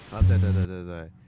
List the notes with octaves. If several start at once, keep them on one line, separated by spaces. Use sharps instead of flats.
F#2